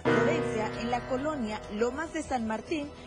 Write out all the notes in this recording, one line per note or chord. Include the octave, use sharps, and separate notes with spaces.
B2 D#3 A#3 F#6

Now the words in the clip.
Florencia, en la colonia Lomas de San Martín,